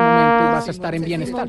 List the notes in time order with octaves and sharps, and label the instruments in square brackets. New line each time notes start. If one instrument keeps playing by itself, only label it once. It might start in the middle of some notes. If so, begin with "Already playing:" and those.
Already playing: [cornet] A#3